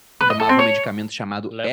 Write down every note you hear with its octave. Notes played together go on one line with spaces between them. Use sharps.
B4
D#5
A4
C4
C#5